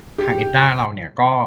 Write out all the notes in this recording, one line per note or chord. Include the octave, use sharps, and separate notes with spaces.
G4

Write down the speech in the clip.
ทางเอ็ดด้าเราเนี่ยก็